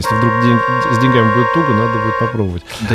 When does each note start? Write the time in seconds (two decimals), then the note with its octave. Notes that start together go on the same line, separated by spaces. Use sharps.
0.04 A#4 C5 C#5 A#5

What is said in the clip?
Если вдруг день, с деньгами будет туго, надо будет попробовать. Да,